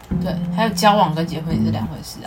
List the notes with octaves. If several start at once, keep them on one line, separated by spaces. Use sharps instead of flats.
D#3 F3
G#2 A3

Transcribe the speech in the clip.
对，还有交往跟结婚也是两回事啊。